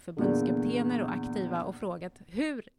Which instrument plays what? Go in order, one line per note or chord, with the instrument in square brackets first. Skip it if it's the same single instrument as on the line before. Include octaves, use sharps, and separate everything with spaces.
[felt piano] E2 A#2 D3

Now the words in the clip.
förbundskaptener och aktiva och frågat hur